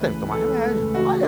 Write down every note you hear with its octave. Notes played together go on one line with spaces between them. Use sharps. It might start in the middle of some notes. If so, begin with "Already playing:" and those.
Already playing: C#2 C#3 E3 A3 B4
A4
F#4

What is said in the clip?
teve que tomar remédio. Olha.